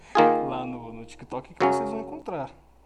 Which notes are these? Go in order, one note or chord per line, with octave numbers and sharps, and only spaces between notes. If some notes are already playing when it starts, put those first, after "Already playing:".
D#3 A#3 F4 G#4
F#2 C#3 F#3 C#4